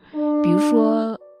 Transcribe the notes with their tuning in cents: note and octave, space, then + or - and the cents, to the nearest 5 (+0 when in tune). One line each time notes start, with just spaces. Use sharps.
D4 +25